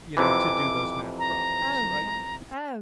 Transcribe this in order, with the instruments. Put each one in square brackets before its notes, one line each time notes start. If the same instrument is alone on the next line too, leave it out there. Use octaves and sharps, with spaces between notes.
[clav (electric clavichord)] F2 C3 E3 [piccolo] D6
[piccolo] A#5